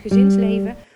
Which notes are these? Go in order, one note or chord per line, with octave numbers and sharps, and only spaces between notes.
G3